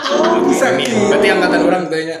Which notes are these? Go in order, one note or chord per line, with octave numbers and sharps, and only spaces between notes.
F#3 A3 B3 F4 F#4
B2 C5
A#2 D#3 G#3 A3 B3 G4
F#3 G#3 B3 D4 D#4 F#4